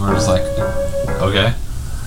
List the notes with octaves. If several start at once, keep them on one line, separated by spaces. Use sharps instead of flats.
G2 D#3 G3 A#3 D#4 C#5
G2 G3 C#4 G#4
G2 G3 C#4 G#4 B4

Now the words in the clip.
we're just like, okay.